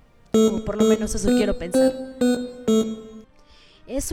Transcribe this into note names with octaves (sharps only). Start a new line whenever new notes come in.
A3 A4
A3 A4
B3 B4
C4 C5
B3 B4
A3 A4